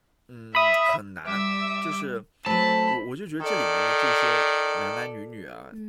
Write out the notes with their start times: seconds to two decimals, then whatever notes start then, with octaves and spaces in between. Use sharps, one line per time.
0.55 E5 B5 D#6
1.26 G3 E5 D6 E6
2.46 F#3 A3 C4 B4 A5 B5
3.42 D#3 A4 D5